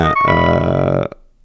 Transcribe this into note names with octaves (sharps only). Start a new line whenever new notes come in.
D#5
C#6
B5